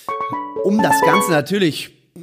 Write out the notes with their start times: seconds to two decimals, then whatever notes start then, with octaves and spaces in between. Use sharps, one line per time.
0.09 A4 C#5 C#6
0.21 C#6
0.32 D4 B5
0.56 A4 C#5
0.79 C#4 A5
0.91 A5
1.02 G#4 B4 B5
1.13 C#6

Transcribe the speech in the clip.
um das Ganze natürlich